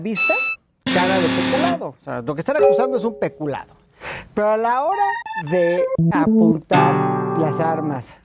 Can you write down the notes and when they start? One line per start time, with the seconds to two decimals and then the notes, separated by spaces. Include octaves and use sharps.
0.17 E6
0.87 F#3 C4
2.59 G#4 C#5 G5
4.92 A#5
5.26 A5
5.47 A5
5.78 C5
5.98 E3
6.15 D4
6.27 A3
6.73 B2 D3 F#3 G4 F5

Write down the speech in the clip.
vista cara de peculado. O sea, lo que están acusando es un peculado. Pero a la hora de apuntar las armas